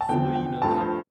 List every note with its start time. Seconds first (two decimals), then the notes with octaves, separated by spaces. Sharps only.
0.01 A5
0.09 E2 D3 F3 C4 G5
0.35 G5
0.62 G2 F3 A3 C4 A5
0.81 C5